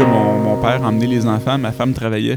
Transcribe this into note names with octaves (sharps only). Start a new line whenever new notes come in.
C3 C4 F#4 A#4 D#5 A#5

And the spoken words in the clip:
Mon père a emmené les enfants. Ma femme travaillait.